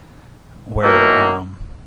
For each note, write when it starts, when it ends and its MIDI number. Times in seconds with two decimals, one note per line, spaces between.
0.83 1.32 47
0.83 1.32 51
0.83 1.32 52
0.83 1.32 54
0.83 1.32 57
0.83 1.32 58